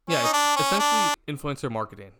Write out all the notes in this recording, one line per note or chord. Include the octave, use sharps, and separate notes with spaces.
C#4
D#4
D4
C#4
D4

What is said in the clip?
Yeah, it's essentially influencer marketing.